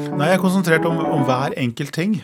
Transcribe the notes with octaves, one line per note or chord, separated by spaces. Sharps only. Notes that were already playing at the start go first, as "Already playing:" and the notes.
Already playing: D3
D3 F#3
E3 G#3
C#4 E4
D4 F#4
B3 D4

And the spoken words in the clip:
Nei, jeg er konsentrert om, om hver enkelt ting.